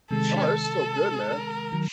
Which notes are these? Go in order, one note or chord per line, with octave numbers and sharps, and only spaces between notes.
C3 D#3 G#3 A4
A#4
D#3 F#3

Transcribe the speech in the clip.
shit, Oh, it was still good, man.